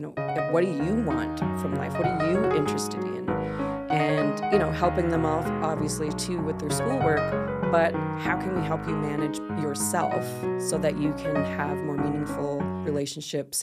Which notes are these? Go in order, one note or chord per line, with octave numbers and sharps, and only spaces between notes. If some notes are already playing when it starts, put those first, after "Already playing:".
C#3 D#5
F#5
D#5
B3
D#2
D#4
F#2
C#3
D#5
F#1 F#5
D#5
F#3 C#5
F#4
G#4
G#2 G#4
F#3
G#1 B4
C#4
D#3 F#5
D#5
C#5
G#3 D#5
F#5
D#2 D#5
D#2
B2
G#3
B1
B1
F#2
C#3
C#5
D#5
F#1 F#5
D#5
G#3 C#5
B4
F#2 B4
D#3
G#1
G#1
G#3
D#4
G#2
G#2
F#5
B2 D#5
F#3
B1
C#4
C#5
F#2 D#5
F#3
G#1
C#4
F#2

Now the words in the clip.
know what do you want from life? What are you interested in? And you know helping them off obviously too with their schoolwork but how can we help you manage yourself so that you can have more meaningful relationships